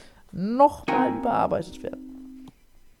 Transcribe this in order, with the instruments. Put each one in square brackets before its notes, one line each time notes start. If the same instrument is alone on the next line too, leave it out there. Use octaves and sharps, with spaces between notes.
[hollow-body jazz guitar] C4 D#4 F#4 A#4 F5 G#5